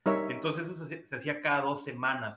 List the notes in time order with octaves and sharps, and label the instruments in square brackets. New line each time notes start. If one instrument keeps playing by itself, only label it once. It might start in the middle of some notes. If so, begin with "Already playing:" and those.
[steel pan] G3 D#4 A#4 C#5 E5